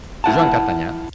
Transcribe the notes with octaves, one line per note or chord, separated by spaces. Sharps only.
E4 F#5 A5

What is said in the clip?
Joan Cartanyà,